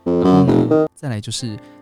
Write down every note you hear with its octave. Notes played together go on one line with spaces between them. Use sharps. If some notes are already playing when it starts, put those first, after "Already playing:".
F2
F#2
F1
D#3